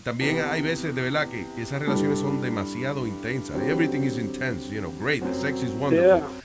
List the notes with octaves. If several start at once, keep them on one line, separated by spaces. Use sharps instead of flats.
E2 C3 E3 B3
G2 E3 G3 D4 A4
D3 F#3 C4 G4
F#2 F#3 C4 F#4